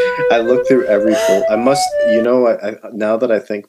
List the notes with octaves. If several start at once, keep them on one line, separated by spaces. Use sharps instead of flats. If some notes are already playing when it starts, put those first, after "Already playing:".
Already playing: B4
D5
C5
B4
C5
D5
E5
E5
F#5
D5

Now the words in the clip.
I look through every full I must you know I, I now that I think